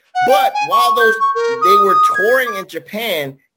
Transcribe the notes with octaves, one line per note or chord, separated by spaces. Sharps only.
F#5
G5
G#5
C#6
G6
C#6
A#4
D#6
D#6
G#6
D6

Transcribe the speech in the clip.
But while those they were touring in Japan,